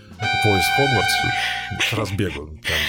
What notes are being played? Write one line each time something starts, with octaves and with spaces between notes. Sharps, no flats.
F#5 G5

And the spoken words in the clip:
поезд в Хогвартс с разбегу.